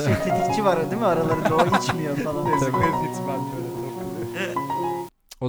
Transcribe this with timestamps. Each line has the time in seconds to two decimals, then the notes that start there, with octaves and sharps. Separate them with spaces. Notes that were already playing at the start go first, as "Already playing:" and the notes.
0.09 C#3 D#5
0.20 D#5
0.29 F#3 F5
0.40 F5
0.49 C#3 G#5
0.70 F#3
0.91 B2
1.11 F#3
1.31 B2 B5
1.51 F#3 C#6
1.72 B2 B5
1.92 F#3
2.13 C#3
2.33 F3
2.46 A#5
2.53 C#3 B5
2.73 F#3 B5
2.83 B5
2.93 B2 A#5
3.14 F#3
3.34 C#3
3.55 F3
3.75 A#2
3.95 F#3
4.16 A#2
4.36 F3
4.55 C#3 B5
4.70 A#5
4.77 F3
4.83 G#5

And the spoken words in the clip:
şey tetikçi var değil mi aralarında o içmiyor falan. Designated hitman böyle tokuluyor. O